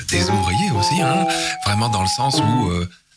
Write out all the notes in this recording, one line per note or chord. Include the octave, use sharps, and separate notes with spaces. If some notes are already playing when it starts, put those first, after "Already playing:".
F3
F#3
G3 G#5
G#5
F3 A5
E3 G5
F#5
G#5
D#3
D3 A5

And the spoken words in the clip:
des ouvriers aussi, hein, vraiment dans le sens où euh,